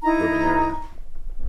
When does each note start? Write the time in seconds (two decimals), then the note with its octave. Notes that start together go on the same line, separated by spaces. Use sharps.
0.03 D#4 E4 A#5